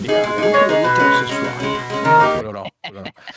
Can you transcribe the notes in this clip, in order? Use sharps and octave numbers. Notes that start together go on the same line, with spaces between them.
D#4 G#4
G#3
D#4 G#4
G#3 C#5
D#4 G#4
B2 B4
G#3 C#4
B2
G#3 C#4
B2
G#3 C#4
B2
G#3 C#4
D#3 A#4
A#3 D#4 G4